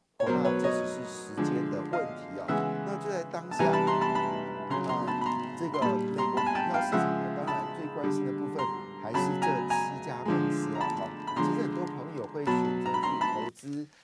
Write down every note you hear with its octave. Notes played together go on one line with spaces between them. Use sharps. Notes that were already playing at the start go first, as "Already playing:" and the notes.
C#5
B2 F#3 A#4 C5
B4 C#5
C#5 D#5
D3 F3 G#3
D#5 F5
C#3 E3 G#3 E5 F#5
A5
C3 E3 G3 G#5 A#5
A5 B5
A#5 C6
A5 B5
A5 B5
C#3 F#3 A#5 C6
A#5 C6
A5 B5
B5
A#5 C6
C6
A#2 G3 A5 B5
A#5 C6
A5 B5
G#5
G5 A5
F5 G5
C#3 F3 G#3 E5 F#5
A5 B5
D3 G3
A#5 C6
C#3 F#3 A5 B5
G#5 A#5
G#5 A#5
D3 F3 G#3
A#5
A5 B5
B5
D3 F3 G#3 A#5 C6
B2 F#3 A5 B5
A#5
B5
A#5 C6
A5 B5